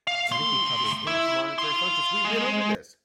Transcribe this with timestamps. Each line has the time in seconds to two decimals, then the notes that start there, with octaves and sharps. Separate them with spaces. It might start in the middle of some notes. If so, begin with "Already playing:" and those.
0.07 F5
0.31 D2 C6
1.07 E4
1.58 F5 C6
2.25 G#3